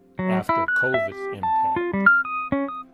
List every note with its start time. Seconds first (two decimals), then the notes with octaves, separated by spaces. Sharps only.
0.19 F#3
0.49 E4
0.68 F#6
0.94 E5
1.12 G4
1.43 A5
1.76 F4
1.94 G3
2.06 F6
2.25 D#6
2.52 C#4
2.68 D#6